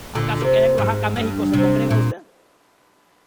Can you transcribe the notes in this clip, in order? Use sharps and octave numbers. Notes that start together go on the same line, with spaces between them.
A#2 D3
C3
G#2
G2
C3
A#2